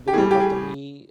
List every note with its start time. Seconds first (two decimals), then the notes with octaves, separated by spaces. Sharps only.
0.08 G4
0.13 A2 E3 G3 G#4
0.31 G4
0.40 G#4